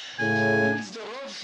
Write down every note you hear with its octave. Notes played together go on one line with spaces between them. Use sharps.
A2 C#3 G#5